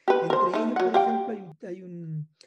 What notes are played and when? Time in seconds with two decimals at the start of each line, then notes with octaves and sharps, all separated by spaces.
0.08 G4 B4
0.30 A#4 C5
0.54 A3 D#4
0.76 F#3 F#5
0.94 G4 F5 G5